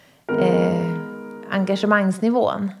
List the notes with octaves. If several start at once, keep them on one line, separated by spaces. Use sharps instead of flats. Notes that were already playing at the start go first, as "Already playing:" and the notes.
D#3 G#3 B3 D#4 A#4